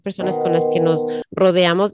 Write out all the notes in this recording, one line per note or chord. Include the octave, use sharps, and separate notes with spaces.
B2 D#3 C5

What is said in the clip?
personas con las que nos rodeamos